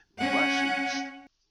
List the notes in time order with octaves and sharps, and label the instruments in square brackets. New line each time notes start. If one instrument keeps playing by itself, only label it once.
[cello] C#4 F#5